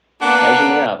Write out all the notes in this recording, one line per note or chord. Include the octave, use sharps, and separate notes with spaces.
A#3 B3 D4 F#5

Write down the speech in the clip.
Measure me up.